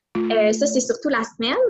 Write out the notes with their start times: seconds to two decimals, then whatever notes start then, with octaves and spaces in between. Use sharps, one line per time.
0.15 A3 F4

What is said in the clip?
Euh, ça, c'est surtout la semaine.